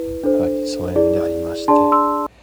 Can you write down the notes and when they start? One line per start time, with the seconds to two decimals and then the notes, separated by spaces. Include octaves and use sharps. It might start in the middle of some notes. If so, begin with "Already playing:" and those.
Already playing: E4 B4
0.23 D4 A4 C5
0.96 E4 G#4 D5
1.68 D4 G#4 D5 A5 C6
1.92 C6 E6